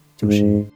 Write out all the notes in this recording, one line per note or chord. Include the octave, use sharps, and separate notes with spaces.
G#2